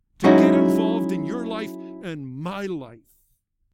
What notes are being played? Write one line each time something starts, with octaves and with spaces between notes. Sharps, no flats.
F#3 G#3 C#4 D#4 E4 F#4